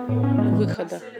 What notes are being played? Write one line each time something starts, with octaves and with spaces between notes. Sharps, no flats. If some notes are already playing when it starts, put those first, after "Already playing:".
Already playing: B3
A2
C#4
G#3
E3